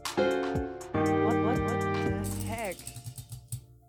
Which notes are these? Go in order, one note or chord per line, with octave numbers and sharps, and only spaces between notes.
C#4 F4 F#4 A4 C5 G#5
G2 D#3 G3 A#3 D#4 G4